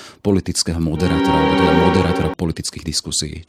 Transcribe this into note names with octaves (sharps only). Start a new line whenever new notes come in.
F#3 G3 C#4 A#4 B4 G5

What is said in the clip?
politického moderátora, alebo teda moderátora politických diskusí.